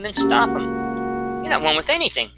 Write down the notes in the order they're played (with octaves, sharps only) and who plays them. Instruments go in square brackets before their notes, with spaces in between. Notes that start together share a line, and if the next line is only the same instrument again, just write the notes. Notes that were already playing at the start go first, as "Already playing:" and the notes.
[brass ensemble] C#2 A#3 F#4 [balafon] C#4 G4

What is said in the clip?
Then stop him. You're not one with anything.